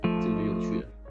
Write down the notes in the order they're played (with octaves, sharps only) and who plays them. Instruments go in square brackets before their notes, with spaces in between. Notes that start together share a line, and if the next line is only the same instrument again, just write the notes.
[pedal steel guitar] F3 A3